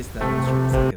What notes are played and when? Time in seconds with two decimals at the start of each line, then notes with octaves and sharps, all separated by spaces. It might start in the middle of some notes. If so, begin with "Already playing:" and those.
0.21 C3 A3
0.47 C3
0.73 C3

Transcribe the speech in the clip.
está nuestro mensaje